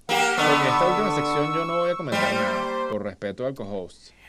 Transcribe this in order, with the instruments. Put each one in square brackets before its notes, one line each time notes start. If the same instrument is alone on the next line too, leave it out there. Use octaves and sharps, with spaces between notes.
[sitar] A#3 G4 [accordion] F#5
[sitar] D3 B3 [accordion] C#6 E6
[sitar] G3 [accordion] A#3 C5 C6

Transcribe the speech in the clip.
Coño, esta última sección yo no voy a comentar nada, por respeto al co-host.